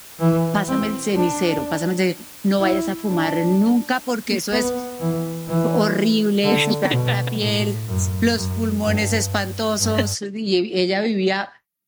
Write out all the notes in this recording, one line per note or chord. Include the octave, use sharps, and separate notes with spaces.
E3
C4
D4
E4
D4
B3
E3
E3
D3
B2
A2
F#2
F#2
G2
G2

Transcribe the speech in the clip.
pásame el cenicero, pásame el cenicero, no vayas a fumar nunca porque eso es horrible, se te daña la piel, los pulmones espantosos y ella vivía